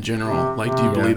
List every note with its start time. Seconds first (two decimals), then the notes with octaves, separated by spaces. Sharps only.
0.22 C3
0.61 C3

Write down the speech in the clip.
general. Like, do you Yeah. believe